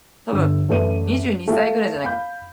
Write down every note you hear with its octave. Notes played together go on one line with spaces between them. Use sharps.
G1 D3 E6
A1 F#2 A3 B4 D5 D#7
A3 F4 F5
F5 B5 G6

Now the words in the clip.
多分、22歳ぐらいじゃないかな。